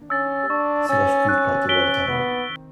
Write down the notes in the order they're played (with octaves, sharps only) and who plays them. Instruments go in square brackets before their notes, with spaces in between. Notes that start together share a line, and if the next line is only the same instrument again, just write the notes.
[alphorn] C#4 [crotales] E6 A6
[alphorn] D4 [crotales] C#6
[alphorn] C#4 [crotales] E6 A6
[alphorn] C#4 [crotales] F#6
[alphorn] C#4 [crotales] B6 D7 G7
[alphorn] B3 [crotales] F#6